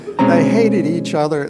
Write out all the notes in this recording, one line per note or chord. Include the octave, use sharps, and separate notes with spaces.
B2 G#3 C4 C#4 A#5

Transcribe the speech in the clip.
they hated each other.